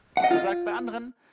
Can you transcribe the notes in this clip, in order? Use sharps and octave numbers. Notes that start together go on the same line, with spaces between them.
F#5
D#5
F4